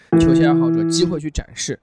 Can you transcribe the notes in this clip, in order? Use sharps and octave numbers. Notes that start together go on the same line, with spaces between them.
E3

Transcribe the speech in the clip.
球鞋爱好者机会去展示？